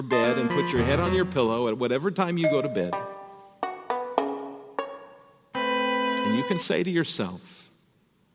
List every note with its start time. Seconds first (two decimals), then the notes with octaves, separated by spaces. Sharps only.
0.11 D#5 A5 C6
0.24 A#3
0.50 F3 B5
0.76 E2 B2
1.01 F2 F#3
2.44 D#5
2.93 G3
3.63 F#4
3.90 B3
4.18 C#3
4.79 C#5
5.55 A3 C4 B4